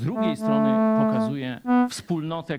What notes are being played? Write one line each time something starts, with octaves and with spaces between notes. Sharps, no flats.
A3
A3
B3